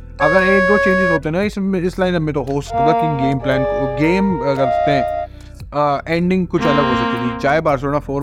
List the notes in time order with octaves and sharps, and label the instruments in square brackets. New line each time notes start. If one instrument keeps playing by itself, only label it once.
[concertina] C#5
[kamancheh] A#3 F5
G#4 D5
A#4
D#5 F5
[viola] A#3 C4